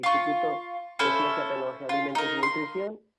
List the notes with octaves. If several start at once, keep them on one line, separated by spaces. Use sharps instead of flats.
F4 C#6
C#4 E4 A4 C5
F4
D#4 A#4
C6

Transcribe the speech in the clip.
Instituto de Ciencia, Tecnología, Alimentos y Nutrición.